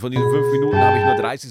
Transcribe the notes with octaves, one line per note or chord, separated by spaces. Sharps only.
B2 G#4 B5
G2 G5 A5